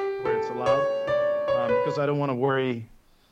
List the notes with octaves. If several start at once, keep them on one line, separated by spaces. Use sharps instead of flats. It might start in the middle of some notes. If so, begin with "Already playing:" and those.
Already playing: G4
A4
C#5
D5
C#5
B4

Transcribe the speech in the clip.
where it's allowed, um, because I don't want to worry